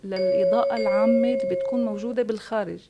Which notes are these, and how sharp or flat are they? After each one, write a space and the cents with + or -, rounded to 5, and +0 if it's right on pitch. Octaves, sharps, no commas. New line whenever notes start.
C#5 +0
C#5 -45